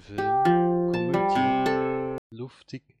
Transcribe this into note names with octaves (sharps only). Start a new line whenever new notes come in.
G4
F3
A5
G3
C3
A4